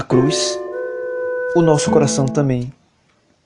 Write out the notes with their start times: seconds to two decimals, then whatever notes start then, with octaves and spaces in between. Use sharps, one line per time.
0.11 C4 F4 F#4 A4
0.28 D5
0.71 B4
1.87 E3 A3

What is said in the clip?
cruz, o nosso coração também